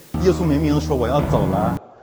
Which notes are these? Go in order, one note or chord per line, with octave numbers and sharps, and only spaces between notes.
D#2
F#1 C2 C#3 E3